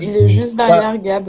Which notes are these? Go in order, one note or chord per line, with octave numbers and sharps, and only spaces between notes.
G#2